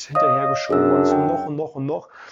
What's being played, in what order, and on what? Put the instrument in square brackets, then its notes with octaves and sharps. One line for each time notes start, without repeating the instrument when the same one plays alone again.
[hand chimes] C#5 F5 D#6 [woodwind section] D#5
[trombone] F#2 [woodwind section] D4 [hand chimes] G#4 E6
[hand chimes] G5